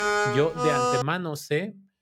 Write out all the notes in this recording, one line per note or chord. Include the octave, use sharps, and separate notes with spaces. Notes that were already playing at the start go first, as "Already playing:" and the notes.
Already playing: G#3
B3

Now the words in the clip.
yo de antemano sé